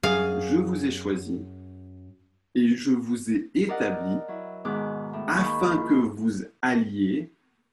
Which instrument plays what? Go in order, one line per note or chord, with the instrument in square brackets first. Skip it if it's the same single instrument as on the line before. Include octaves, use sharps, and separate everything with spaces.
[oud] F#2 G#4 [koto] F5
[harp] A#4 D5 D#5 F#5
F#3 E4
G#2 B2 D#3 D6 F#6
A2
D#2 D#3 A#3 B5 C#6
F4